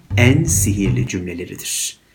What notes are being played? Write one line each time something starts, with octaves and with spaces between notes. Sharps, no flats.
G2 G#3
C3
G1 E2
B2 G#3